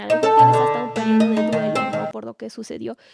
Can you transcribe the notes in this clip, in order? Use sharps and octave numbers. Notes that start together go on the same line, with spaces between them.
D#4
A4
B2
D3
A3
D#5
D#4
D#3
C4
D#3